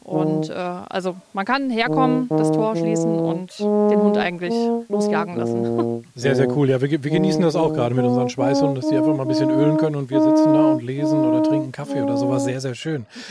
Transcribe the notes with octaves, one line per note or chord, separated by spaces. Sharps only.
D#3
D#3
D#3
E3
G#3
A#3
G#3
A#2
B2
D#3
D#3
B3
C#4
D#4
D#4
D#4
D#4
C#4